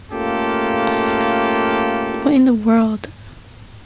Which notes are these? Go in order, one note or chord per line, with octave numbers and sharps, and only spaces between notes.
A3 A#3 C#4 F4 G4 A4